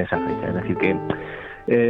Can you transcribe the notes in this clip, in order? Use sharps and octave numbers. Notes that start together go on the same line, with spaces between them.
C4 A4
A2
A2
G3
A4
D#3 G4
D#3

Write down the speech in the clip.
esa fecha. Es decir, que eh,